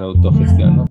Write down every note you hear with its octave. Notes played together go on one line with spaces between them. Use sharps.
F2
D3 F3 A3
F2
D3 F3 A3